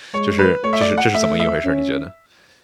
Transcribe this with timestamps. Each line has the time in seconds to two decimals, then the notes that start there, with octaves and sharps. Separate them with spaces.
0.14 G#3 C#5
0.39 B4
0.64 A3 C#5
0.73 E5
0.81 D5
0.97 F#5
1.14 A3 E5
1.40 E5
1.64 C#4